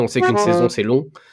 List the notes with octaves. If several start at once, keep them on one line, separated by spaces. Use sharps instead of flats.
F#4
G#3
F3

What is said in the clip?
On sait qu'une saison, c'est long.